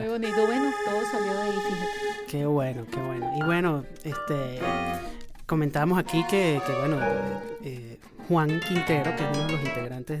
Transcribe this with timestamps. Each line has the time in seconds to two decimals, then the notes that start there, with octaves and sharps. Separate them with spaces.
0.24 G#4 A6
2.93 F4
3.22 G5
3.41 F6
4.12 D5 F6
4.61 F2 B3 F4 G4 C#5 D#5 F5
6.06 F4 F#4 A#5
6.55 C#5 D5 F#5 D#6
6.97 G2 A#4 C#5 G#5 F#6 G#6 D7
8.49 A4
8.62 F5
8.75 F#4
8.87 B2
9.04 A#3
9.18 G3
9.34 G#5
9.49 C#5
9.65 E4